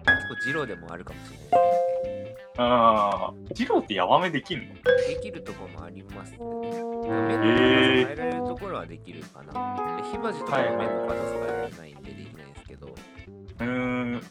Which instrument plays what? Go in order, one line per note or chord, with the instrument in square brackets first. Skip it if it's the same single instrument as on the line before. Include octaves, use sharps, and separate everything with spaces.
[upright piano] G#6
[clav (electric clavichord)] C5 F5
[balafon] B4 C5
[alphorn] A#3
[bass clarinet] A2
[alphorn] D#4
B3
[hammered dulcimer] B3
G#4
A#3
C5
A#2
E5
F5
C#5
A#4
F#5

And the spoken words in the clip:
結構二郎でもあるかもしれないですねああ、ジローってやわめできんのできるとこもありますねてか麺の硬さ変えられるところはできるかな、で火鉢とかは麺の硬さ変えられないんでできないんですけど、うーん。